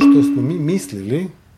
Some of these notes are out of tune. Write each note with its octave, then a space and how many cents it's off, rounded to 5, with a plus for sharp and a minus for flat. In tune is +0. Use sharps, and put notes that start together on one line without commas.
C#4 +35